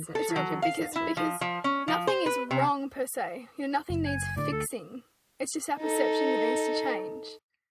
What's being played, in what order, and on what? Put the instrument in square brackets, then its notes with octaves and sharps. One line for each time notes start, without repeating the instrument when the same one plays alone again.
[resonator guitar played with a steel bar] A4
F#3
F5
E4
F3
F3
C#4
F3
C5
B4
C3
[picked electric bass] F#1
[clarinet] G#5
[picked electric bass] A2 D3 [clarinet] D5
[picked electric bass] D2 [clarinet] A4
[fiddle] D#4 A4